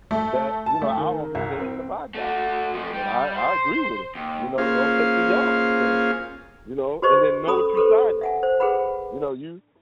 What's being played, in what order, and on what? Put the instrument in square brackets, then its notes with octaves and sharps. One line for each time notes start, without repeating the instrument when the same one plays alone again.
[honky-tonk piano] A3
A5
A3
D#3
C2
C4
[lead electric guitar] A3 F#4
F3 A3
G3
C5
D#2
[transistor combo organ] A#3 C#4 F4 G#4 C5 F5
[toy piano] F#4 G#4 B4 C5 D#5 C#6
C#4 A4 B5 D#6
G4 A4 B4 C5
E5 F#5 G#5
C5
G#4 B4 C5 F#5 B5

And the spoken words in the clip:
that you know our organization abide by, and I I agree with it. You know, don't take the job then. You know, and then know what you're signing. You know, you